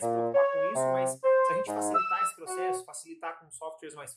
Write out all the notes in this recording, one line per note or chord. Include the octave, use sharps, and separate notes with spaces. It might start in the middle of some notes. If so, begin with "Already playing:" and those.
A#2
C#5
C3
C5
G#2
E6
F#4